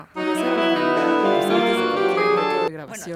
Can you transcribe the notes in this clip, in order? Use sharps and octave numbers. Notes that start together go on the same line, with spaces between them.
F#3 D#4
E4
B3
E4
B3
D#4
D3 E4
G3 F4
A#3 F4
G2 F#4
G4
F#3
G#4
D3
A4